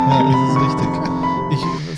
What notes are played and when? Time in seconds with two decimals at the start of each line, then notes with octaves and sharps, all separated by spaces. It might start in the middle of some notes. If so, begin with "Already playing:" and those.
Already playing: F2 A5
0.11 A#5
0.19 C3
0.34 B5
0.49 D#3
0.56 C#6
0.78 F2
1.08 F2
1.23 B5
1.37 C3
1.63 C6